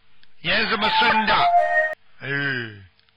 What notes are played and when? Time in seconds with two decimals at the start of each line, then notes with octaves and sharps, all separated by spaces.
0.83 A5
1.02 A5
1.39 F5
1.58 D#5